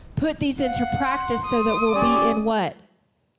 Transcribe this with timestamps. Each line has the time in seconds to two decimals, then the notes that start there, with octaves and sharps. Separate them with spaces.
0.60 F5 F#5
1.08 C6
1.44 D#6
1.93 C#4 G4 D5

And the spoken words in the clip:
put these into practice so that we'll be in what?